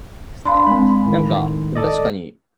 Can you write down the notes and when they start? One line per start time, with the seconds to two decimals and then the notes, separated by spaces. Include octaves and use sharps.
0.45 D4 F5 B5 C6
0.67 G#3 C4 B5
1.06 A2 D#3
1.75 A4 D5 D#5